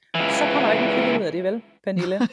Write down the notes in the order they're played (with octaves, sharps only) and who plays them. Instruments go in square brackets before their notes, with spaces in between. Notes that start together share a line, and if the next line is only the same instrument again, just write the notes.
[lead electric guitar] C#2 E3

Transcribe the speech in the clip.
Så kommer der ikke en kylling ud af det, vel, Pernille?